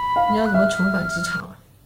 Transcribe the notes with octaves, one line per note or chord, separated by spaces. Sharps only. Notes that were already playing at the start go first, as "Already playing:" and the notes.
Already playing: B5
F5
F#6
E5 F6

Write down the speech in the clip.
你要怎么重返职场啊？